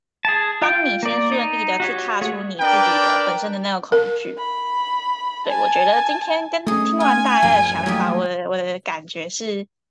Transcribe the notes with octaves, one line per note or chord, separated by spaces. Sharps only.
G#4 A5
F4 G5 G6
A#3 D5
D#4
F#4 G4 C#5
A3 F#4 G#4 C#5
D4 A#4 B4 D5 G5
A#4
B5
G#5 A5
A3 C#4 D#4 G#4
F4 G#5
A1 F#2 F3 E4
F3 F#3 A3 A#3 D#4 G4